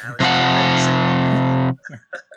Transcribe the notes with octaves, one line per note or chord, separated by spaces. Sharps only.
C3 F3 F#5